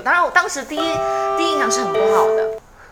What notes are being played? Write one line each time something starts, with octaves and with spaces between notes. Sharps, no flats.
G4 E5 E6
A4 E5